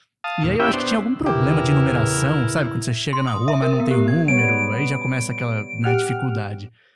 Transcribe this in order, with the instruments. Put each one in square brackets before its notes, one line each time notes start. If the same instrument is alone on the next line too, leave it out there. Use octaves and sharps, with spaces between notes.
[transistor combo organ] F5 A5 D#6
D#2 A#2
C#4 E4 G4 E5 G5 B5
B3 D4 C5
[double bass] E2 C#3 [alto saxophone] E4 [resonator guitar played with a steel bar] G4 [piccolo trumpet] A#4
[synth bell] C6
D#6
E5
A#4
B3
G4
G#6
[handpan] G3 B3 C#5 [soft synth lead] D7
[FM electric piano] G4 F#5 F6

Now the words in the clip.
E aí eu acho que tinha algum problema de numeração, sabe? Quando você chega na rua, mas não tem o número, aí já começa aquela né, dificuldade.